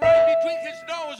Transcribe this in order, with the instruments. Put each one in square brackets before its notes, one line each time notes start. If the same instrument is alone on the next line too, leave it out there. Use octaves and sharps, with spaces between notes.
[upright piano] E5